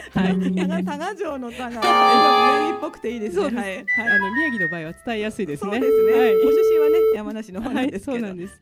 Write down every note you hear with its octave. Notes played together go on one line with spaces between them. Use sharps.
F#3 G3
A#3 C4 G#4 D5 G5
B6
G#6
B5
A#6
A4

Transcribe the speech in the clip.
はい、多賀多賀城の多賀、 すごい宮城っぽくていいですね。はい、はい、あの宮城の場合は伝えやすいですね。そうですね。はい、ご出身はね山梨の方なんですけど、そうなんです。